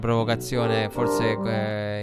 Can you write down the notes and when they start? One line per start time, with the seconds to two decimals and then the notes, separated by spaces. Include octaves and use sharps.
0.15 B1
0.53 A#3 C4 C#4 G4 A4 A#4
0.94 A#1 G2 C3 D4 A#4 C5
1.35 G3